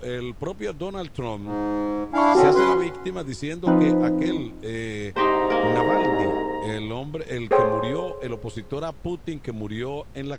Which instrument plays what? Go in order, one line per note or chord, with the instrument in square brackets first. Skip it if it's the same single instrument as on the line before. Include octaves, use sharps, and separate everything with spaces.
[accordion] G#2
[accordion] D4 E4 F5 [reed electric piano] G#5 C#6
[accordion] D3 C4 C#4 [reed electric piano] F#4
[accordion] C#4 B4 C6
[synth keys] F3 C4 D#4 F4 B4
[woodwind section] C2 G#2 A#5 [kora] D#4 G4 C5
[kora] A#3 A#4
[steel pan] G#4 A4 C5 C#5 G5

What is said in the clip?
el propio Donald Trump se hace la víctima diciendo que aquel eh, Navalny, el hombre, el que murió, el opositor a Putin que murió en la